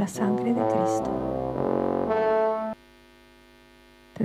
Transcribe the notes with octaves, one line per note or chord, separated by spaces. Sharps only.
B2
A2
C2
F#1
A3